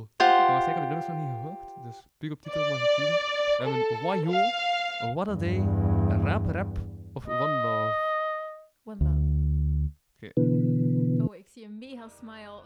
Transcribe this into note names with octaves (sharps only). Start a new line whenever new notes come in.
F4 G4 C5 F#5
D5
A4
F5
E2 G2
D#5
D2
B2 D3 E3 B3